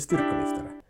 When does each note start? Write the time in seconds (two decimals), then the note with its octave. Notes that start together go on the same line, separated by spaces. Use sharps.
0.10 E4
0.14 G4
0.18 D4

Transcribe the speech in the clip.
styrkelyftare.